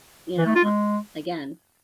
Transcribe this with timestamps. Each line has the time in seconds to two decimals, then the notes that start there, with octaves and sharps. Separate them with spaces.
0.38 E3
0.47 A3
0.55 F4
0.64 G#3